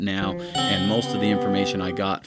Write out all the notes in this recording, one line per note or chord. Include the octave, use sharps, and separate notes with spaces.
F3
C#3 C4 F#5
B3 G4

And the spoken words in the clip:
now. And most of the information I got